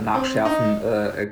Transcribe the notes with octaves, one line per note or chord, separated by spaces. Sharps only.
C4
D#4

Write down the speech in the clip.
nachschärfen äh,